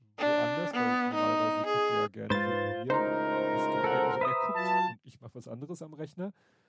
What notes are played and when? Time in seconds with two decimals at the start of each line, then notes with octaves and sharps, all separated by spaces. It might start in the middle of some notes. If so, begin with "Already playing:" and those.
0.19 D4
0.73 B3
1.14 D#4
1.66 G#4
2.30 G#2 F4 B4 C5 A6
2.90 C#2 A2 D#4 A#4 C5 A#5
3.84 A4 F#5
4.21 B4 E5 D#6
4.56 F#3 F4 A5